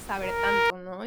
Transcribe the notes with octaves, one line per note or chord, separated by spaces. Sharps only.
A#4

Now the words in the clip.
saber tanto, ¿no?